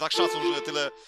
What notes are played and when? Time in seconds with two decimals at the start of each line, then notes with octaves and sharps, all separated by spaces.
0.14 F4 A4
0.40 F4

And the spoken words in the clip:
Tak szacun, że tyle,